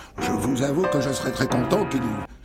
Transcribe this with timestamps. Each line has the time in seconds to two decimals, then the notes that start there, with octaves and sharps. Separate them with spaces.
0.18 D#2 D#3 F#3 B3
0.84 C5 D5
1.50 E1 D#2 C#3 E3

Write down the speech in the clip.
je vous avoue que je serais très content qu'il